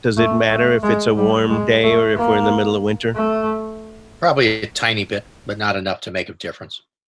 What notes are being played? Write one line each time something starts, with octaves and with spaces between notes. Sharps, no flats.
A3
A3
G#3
G3
G#3
A3
A#3
A3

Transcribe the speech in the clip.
Does it matter if it's a warm day or if we're in the middle of winter? Probably a tiny bit, but not enough to make a difference.